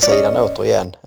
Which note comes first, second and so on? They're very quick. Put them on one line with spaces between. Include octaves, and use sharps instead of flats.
D5 C#4 D#5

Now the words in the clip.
sidan återigen.